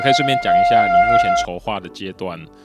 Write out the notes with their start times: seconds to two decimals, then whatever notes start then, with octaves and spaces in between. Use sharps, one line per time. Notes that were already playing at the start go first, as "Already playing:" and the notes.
Already playing: F5
0.46 F5